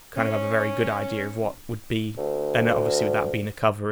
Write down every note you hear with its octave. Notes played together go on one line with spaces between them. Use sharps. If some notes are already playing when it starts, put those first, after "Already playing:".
C#4
D2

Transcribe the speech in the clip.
kind of have a very good idea of what would be, and obviously with that being a cover